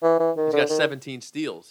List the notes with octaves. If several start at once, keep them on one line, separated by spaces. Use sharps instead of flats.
E3
E3
D#3
D3
D#3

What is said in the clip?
He's got 17 steals.